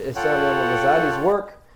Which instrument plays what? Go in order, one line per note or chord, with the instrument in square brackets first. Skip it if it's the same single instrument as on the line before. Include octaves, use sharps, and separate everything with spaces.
[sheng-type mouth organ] F4 A4 C#5 F#5 G5